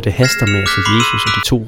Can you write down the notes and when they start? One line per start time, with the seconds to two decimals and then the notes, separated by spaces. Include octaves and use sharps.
0.23 F6 G#6 A#6 C7 E7
0.47 F6 C#7 E7 F7
0.66 D6 F6 F#6 G#6 B6
0.85 B5 C6 D6 C7
1.00 C6 E6 D#7 E7 F#7
1.26 D6 E6 F#6 B6 D7 F7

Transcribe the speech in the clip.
det haster med at få Jesus og de to